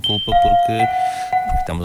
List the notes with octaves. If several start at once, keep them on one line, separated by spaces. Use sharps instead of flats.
G7
F5
F#5
F#5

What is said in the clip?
culpa porque, porque estamos